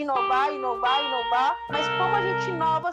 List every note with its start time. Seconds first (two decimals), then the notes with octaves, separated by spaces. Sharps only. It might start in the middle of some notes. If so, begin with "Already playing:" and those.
0.15 G4
0.86 A#4 A#5
1.69 C2 A4 A#4